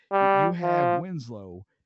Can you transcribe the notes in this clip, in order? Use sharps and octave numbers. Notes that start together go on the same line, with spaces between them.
G3
F3